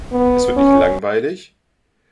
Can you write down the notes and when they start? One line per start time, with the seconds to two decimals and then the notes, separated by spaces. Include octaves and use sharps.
0.12 B3
0.56 C#4